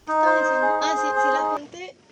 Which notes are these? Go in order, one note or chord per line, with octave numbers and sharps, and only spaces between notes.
D#4
C5
D#4
G#4
G#4
C5
G#4
D#4